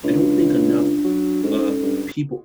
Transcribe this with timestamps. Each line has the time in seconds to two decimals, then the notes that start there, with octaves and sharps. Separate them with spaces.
0.04 C#2 D4
1.04 F#3
1.43 G#2 C#4 A4
1.82 G2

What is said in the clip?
I don't think enough uh, people